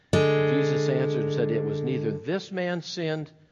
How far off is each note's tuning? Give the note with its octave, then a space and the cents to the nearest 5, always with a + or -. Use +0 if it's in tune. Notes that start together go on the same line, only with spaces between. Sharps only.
D3 +0 G#3 +0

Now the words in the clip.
And Jesus answered and said, It was neither this man sinned